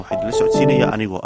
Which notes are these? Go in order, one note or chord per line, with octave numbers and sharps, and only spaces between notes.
E5
A4
D3 G3 D4 A4